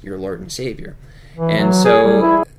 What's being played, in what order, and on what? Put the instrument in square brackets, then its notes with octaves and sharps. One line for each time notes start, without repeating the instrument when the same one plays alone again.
[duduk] E3
F#3
G#4
G3
E4